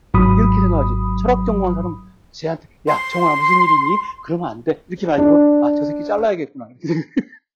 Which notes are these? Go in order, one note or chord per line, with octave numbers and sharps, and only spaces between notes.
G#1 G#2 F#3 B5 D#6
C6
D4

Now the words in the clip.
이렇게 생각하지. 철학 전공한 사람 쟤한테 야 정원아 무슨 일이 있니? 그러면 안 돼. 이렇게 말하고 아저 새끼 잘라야겠구나.